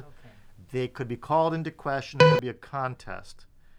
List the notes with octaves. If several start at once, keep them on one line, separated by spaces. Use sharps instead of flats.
D#3 B4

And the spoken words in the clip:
okay. They could be called into question. There could be a contest.